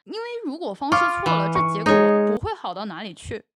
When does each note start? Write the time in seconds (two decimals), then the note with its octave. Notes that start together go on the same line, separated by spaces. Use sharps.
0.92 F4 C#6 D6 F6
1.26 E3
1.55 C#6
1.86 G#3 D#4 G#4 C#5